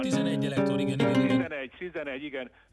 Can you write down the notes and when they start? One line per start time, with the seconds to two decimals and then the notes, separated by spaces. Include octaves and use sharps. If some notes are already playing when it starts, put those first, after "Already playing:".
Already playing: C4
0.12 C#3 G#3
0.57 C#3 G3
1.00 C#3 G3 A#3
1.15 C4
1.30 C4